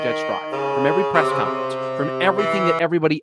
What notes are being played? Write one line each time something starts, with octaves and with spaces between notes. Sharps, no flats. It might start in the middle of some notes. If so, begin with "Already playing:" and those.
Already playing: D#3
C#3
C3
C#3
C3
E3